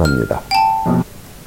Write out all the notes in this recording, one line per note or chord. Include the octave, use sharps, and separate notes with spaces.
F6
G5 A5
A#1 F2 B2